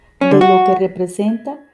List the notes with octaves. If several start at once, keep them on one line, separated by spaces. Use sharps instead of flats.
C#4
D3
F#4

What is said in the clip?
de lo que representa